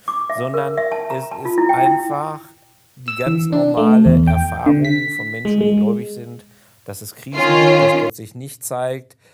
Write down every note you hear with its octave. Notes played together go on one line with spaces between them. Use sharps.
D6
E5
A#4
E5
A5
A#5
A5
F4
E4
G5
E4
E6
E3
D4
A3
E2
G5
D3
B6
G#3
G#3
D#3 C#4 F4